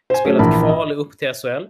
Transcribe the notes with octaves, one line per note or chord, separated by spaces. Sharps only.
C5 G#5
F#3 A3 C#4 G#4
A#1 E3 A#4 A5 B5
D#5